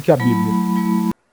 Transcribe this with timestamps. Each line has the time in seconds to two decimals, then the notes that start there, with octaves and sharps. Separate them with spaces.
0.20 F#3 A3 E4 B5
0.76 F#3 A3 E4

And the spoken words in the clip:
que a Bíblia.